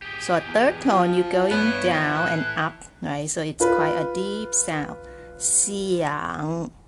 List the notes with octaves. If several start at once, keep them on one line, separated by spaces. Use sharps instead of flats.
G4 G#4
E2
F3
G2 B3 E4 C#5
E3 F3
E4 A4 F#6
F4 B4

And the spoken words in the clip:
So a third tone, you're going down and up, right? So it's quite a deep sound. Xiang,